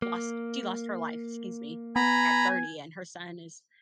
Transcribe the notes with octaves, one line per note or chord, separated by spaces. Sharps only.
A#3
B3 G#5 A#5 B5